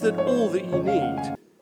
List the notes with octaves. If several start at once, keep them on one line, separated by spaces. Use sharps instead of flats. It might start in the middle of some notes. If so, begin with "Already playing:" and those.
Already playing: G#2 F3 C4 D#4 C#5
C#5
C5
F2 C#3 G#3 C4 C#5
F5
F#5
G#5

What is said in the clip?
that all that you need,